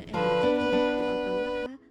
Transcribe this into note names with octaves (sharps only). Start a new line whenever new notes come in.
D3 F3 B4
B3 D4
B4
B3 D4
B4